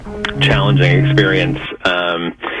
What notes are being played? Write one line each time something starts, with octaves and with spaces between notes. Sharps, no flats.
G#3
C#3
C#3
D#4
C#2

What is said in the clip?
challenging experience um,